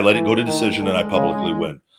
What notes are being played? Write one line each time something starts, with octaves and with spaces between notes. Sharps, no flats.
E3 A3
D#3
D3 G#3
C#3